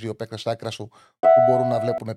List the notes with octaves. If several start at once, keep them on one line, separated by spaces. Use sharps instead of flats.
E5 F#5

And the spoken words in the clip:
δύο παίκτες στα άκρα σου που μπορούν να βλέπουν